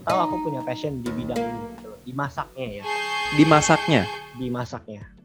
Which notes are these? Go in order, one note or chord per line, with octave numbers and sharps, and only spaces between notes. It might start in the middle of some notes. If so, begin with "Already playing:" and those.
D#4
D#2
A#3
G#4 G#5 A5 C#6 G6 C7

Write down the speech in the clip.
tahu aku punya passion di bidang ini gitu loh. Di masaknya ya, Dimasaknya. di masaknya.